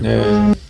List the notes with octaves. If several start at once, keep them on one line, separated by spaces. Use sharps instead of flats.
G#3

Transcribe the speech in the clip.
É,